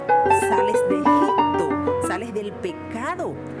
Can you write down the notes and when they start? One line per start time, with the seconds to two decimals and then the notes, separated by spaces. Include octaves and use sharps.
0.09 B4 G#5
0.25 G4 A5
0.42 G4
0.52 A#5
0.58 B4
0.74 B4
0.90 D4
1.05 D4 B5
1.21 G4
1.28 B5
1.38 D4 A#5
1.54 G4
1.70 D4
1.87 B4
2.03 E4